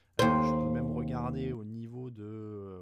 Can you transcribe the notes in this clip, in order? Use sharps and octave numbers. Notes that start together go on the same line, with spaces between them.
D#2 C5